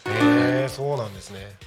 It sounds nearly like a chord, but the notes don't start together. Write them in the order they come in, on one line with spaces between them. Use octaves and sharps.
F#4 G4 C5 D4